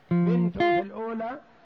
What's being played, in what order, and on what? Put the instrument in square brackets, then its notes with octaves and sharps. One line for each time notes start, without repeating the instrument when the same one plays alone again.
[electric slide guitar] F3
F4